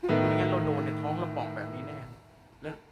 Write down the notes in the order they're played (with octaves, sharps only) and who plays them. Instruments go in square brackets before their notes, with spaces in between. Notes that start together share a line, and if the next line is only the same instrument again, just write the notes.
[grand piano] A2 D#3 B3